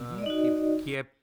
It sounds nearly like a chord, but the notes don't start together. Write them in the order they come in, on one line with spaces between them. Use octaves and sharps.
D5 D#5 D#4 F#4